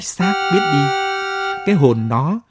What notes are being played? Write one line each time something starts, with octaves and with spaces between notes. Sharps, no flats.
G4 F#5 F6